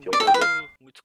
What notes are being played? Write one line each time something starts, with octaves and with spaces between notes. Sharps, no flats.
D5
A4
G5
B4
F5